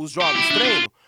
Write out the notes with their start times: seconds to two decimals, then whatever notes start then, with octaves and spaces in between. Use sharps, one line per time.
0.22 G4
0.36 E4
0.51 D4
0.65 F4